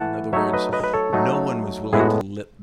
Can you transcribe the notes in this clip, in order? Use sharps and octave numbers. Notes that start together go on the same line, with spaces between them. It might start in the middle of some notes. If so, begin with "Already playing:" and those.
Already playing: E3 A3 E4 F#5 A5
F#3 A3 D#4 C#5 E5
B4 D#5
B4 D#5
B4
A4 C#5
F#3 A3 D#4
A2 G#3 B3 E4 G#4
F#4